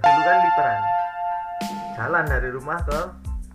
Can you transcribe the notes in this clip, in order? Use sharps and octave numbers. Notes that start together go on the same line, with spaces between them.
F5 A5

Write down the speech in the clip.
dulu kan literan. Jalan dari rumah ke